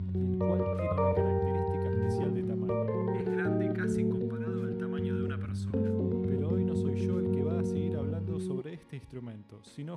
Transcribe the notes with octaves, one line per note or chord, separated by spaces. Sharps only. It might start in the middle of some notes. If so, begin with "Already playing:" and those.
Already playing: F#2
F#3
F#2 A#4 D5
A#4 D5
F#2
C5 D#5
F#2
A#4 D5
F#2 G4 A#4
F#2
F#2
A2
F#3
A2
A2 A#4 D5
A4 C5
F#3
G4 A#4
F#3
F#4 A4
A2 D#4 G4
F#3
A3
A2
A2 A#3
F#3
F#3
G2
G2
G2
G2 A3 C4
F#3
A#3
G2
F#3 A#3
G2
F#3
G2
F#3
G2
G2
F#3